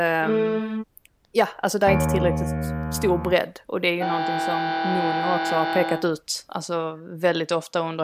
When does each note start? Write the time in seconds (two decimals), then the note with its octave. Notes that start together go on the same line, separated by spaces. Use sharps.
0.22 A3
1.87 D#2 C#5 D7
4.02 E3 G5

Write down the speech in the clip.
Um, ja, alltså det är inte tillräckligt stor bredd. Och det är ju någonting som Nuno också har pekat ut alltså väldigt ofta under